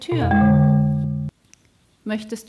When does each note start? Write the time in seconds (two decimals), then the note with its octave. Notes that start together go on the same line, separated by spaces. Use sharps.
0.12 B2
0.21 F2
0.31 G#3
0.41 D3